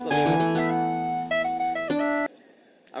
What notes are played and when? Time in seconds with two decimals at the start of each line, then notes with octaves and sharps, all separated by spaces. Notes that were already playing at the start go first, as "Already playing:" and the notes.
Already playing: B3
0.11 D3 G#5
0.26 E3
0.40 A3
0.55 B3 E5
0.70 F#5
1.31 E5
1.44 F#5
1.59 F#5
1.75 E5
1.88 D4 D5
2.00 E5